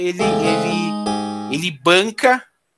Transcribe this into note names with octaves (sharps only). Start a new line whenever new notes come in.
E2 A2 C#3 G#3 G4 A4
C#3 G#3 A3 C4 G#4 B4
G#3 D#4
G#2 G4 G#5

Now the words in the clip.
ele, ele, ele banca